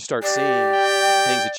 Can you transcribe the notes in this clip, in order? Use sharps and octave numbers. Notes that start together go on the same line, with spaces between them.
G4 D5
G5